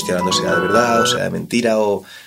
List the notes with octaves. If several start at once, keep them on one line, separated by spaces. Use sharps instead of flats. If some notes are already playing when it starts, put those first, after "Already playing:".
Already playing: E2 E3 G#3 B5
B5
G#2 F#3 B3 C#6
F#6
E6
E6
B2 B3 F#6